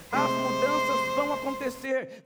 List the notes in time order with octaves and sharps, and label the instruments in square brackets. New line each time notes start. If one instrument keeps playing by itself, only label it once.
[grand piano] C3 G#3 A3 [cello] C5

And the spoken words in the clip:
As mudanças vão acontecer,